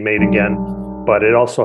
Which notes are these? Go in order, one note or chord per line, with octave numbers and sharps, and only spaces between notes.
B1 G3